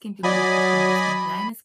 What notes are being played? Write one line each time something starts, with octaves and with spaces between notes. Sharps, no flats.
F#3 D5 D#5 G#5 B5